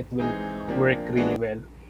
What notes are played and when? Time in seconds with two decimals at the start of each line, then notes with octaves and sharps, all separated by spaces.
0.19 E3 G#3 C4 D#4 G#4
0.68 F3 A#3 D4 G4
1.16 E3 G#3 B3 D4 F#4